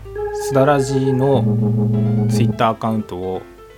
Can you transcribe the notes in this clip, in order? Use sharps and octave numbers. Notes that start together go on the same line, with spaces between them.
G#4
A#2 G#3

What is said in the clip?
須田ラジの Twitter アカウントを